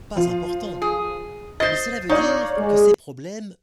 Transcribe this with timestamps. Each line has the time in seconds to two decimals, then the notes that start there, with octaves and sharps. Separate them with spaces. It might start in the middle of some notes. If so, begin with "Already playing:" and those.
0.16 F3 F4
0.82 G#4
1.60 C5 D#5 A6 C7
2.09 D#4 C#5 D5 F5
2.57 G#3 G#4